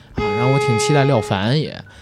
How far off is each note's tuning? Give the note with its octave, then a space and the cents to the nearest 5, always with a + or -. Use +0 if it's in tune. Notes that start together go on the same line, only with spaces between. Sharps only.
G#4 +20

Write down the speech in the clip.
啊，然后我挺期待廖凡也。